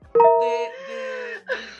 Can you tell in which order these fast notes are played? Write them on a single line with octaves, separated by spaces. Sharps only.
A#4 A#5 E5